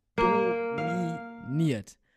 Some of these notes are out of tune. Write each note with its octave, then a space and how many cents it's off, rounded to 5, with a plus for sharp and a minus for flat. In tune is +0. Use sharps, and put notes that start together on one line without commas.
A#3 -5
F5 +0